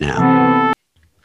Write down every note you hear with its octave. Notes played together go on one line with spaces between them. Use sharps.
C3 E3 B3 A4